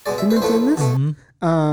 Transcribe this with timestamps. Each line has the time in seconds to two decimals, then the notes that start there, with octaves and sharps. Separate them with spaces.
0.06 B2 G#3 D5
0.18 E5
0.31 B4
0.36 C5
0.42 A2 F3 A3 B4
0.77 B2 A3